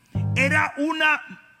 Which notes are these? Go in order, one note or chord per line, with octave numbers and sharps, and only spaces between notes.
G#2 D#3 G3
G#2 F3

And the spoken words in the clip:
era una,